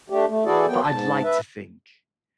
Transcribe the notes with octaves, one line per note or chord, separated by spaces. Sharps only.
A3 D4 G4
A3
E3 E4 F#4 G#4 A4 D5
F#3 A#3 B3 G5
G#2 A5
B4 E5